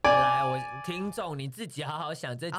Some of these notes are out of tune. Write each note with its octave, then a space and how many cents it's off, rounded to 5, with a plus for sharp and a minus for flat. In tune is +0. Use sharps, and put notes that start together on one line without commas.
D5 -5 G#5 +0